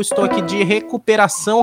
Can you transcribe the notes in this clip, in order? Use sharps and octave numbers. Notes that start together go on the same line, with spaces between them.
C#5
B3
E4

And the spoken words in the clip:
estou aqui de recuperação,